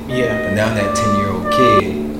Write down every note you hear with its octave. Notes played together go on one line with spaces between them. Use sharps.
D#5
D5
D5